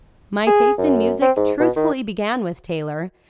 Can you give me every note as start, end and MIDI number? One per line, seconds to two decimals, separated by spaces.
0.47 0.72 68
0.78 1.15 42
1.22 1.31 60
1.37 1.52 44
1.59 1.70 47
1.76 1.90 51